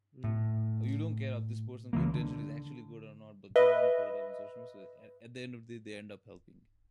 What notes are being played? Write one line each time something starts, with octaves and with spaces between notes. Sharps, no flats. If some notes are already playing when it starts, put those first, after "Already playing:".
A2
C#2 E3 A#3
D3
B4 D#5 E5